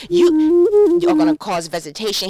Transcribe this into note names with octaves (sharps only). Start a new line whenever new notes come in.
F4
D#4
F4
A#4
G#4
D#4
F4
F4
D#4